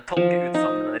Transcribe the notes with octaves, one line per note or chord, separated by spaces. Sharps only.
F3
D#4